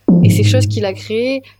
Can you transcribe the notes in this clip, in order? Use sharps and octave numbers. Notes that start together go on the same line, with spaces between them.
F3
G#2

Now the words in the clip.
et ces choses qu'il a créées